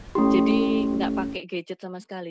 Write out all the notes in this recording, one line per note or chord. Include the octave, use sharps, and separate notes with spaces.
A3 C#4 E4 G4 C6